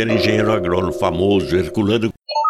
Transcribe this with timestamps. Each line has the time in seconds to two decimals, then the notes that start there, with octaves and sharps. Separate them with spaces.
0.09 F4 F#4 C5 D5 D#5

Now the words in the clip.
era engenheiro agrônomo famoso, Herculano.